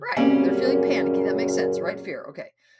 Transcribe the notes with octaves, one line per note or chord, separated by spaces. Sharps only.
F#2 A#2 C#3 G3 A#3 C4 C#4